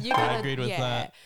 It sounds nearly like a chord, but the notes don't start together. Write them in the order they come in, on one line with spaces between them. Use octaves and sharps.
G5 C6 A4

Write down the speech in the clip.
you I of agreed with that.